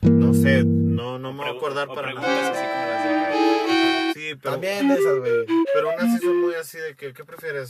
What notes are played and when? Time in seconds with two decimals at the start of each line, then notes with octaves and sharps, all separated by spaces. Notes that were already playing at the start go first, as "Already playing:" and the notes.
0.03 G2 E3 A#3
2.22 C#4 G4 C5 F#5
2.54 E4 D5 G5
2.94 D#4
3.28 E4 G#4 A4
3.66 F#4 G5
4.79 C#4
4.97 G4
5.24 A#4
5.48 E4
5.66 C#5
5.85 E5
5.99 A#3
6.21 F4